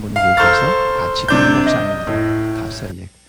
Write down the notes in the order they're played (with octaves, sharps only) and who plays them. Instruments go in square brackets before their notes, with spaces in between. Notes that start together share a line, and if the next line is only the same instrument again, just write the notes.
[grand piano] F5
A4 C5 A#5 C#6 F6 A6
C3 D4 G6
D#5
A2